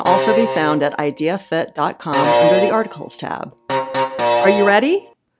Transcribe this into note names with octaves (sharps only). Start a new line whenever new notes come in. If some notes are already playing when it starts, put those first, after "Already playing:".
C3
C3
A#2
C3
C3
A#2